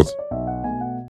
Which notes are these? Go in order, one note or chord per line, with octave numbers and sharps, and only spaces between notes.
C#5
D5
B1 E5
F#5
B2 A3 G#5
F#5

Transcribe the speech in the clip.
Att